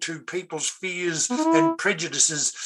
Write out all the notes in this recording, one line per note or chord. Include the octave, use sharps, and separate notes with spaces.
B3
D#4
E4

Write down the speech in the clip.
to people's fears and prejudices